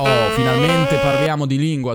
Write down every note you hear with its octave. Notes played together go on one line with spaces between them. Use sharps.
A3
A#3
B3
C4
C#4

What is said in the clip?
Oh, finalmente parliamo di lingua.